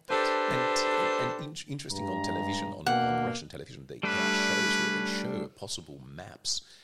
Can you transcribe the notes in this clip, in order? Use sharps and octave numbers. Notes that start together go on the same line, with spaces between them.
D4 G4 A4 B4 C5
G2 G#3 A#5
B2 A#3 B3 D4 F#5
G3 A3 C#4 D4 B4